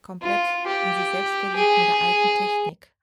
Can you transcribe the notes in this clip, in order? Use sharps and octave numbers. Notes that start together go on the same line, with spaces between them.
F4
G4
G#4